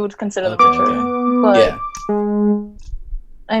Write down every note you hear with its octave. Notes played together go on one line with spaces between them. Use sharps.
B3 D6
G#3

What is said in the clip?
would consider okay, them mature. Okay. But yeah. I